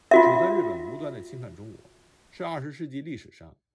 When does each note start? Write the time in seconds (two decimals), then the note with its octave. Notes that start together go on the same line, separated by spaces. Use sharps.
0.11 F4 F#4 E5